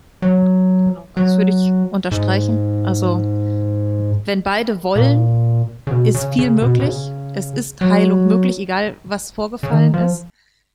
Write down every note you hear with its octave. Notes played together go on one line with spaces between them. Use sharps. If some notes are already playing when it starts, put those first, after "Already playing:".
F#3
F#3
G#2
A#2
C#3
B2
C#3
C#3
B2
B2
C#3
F#3
C#3
D#3
F3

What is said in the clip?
Genau, also das würde ich unterstreichen. Also wenn beide wollen, ist viel möglich. Es ist Heilung möglich, egal was vorgefallen ist.